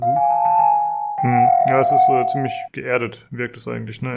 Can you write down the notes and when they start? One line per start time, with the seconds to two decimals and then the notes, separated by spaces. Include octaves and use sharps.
0.02 F5
0.16 G#5
0.31 A5
0.45 A5
0.59 G#5
1.18 G5
1.32 F#5
1.46 F5
1.60 E5
1.75 F5
1.89 F#5